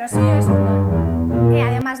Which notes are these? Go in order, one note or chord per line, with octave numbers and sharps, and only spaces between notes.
G#2
G2
E2
A#2